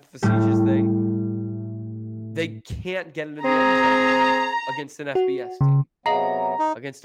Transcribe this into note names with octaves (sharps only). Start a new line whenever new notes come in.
A2 G3 A3
C4 G#4 A#5
F#4
C#3
C3 F#3 B3 G#4 D#5 F5 A#5
D#4